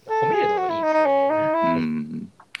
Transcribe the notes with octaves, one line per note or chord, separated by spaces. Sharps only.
A4
G#4
F#4
E4
D#4
D#4
C#4
D#4
E4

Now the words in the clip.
褒めるのがいいですよね。はい、うん。